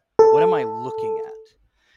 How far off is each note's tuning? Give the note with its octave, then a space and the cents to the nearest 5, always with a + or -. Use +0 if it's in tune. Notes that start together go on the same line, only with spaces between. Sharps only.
A4 +5